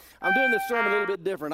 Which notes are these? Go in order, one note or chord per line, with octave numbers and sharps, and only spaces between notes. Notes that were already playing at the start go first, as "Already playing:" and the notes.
G5
A#3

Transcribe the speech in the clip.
I'm doing this sermon a little bit different.